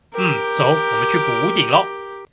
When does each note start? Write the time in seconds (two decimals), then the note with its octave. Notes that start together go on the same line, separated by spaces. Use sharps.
0.14 G4 A#4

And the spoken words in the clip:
：“嗯，走，我们去补屋顶喽。”